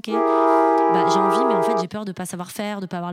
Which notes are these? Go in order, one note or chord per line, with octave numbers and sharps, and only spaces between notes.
E4 G4 G#4 A#4